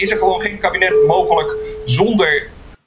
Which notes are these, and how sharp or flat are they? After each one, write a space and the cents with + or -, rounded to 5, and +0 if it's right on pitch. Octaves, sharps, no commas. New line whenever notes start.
A4 +0
A4 -35